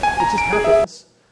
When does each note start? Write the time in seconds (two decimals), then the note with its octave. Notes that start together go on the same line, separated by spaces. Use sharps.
0.03 G#5
0.20 A#5
0.38 D7
0.53 G#4
0.64 E5